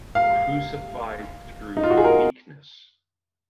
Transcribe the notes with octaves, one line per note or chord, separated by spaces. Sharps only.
F5
D#4
F4
F#4
G#4
A#4